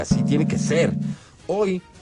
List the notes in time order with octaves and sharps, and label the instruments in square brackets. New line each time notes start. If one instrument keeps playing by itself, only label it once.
[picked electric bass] D3 F#3 G#3 A#3